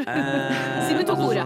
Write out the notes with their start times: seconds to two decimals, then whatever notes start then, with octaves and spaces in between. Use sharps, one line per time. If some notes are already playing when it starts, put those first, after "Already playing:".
Already playing: G4
0.12 D#3 G#3 C#4 F4
0.73 C#3 E3 G#3 F#4
0.93 F4
1.08 G4
1.13 F#4